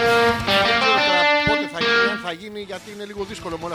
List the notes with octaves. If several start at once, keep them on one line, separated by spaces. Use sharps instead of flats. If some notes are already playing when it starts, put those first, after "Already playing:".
Already playing: A#3
G3
A#3
C4
D4
A#3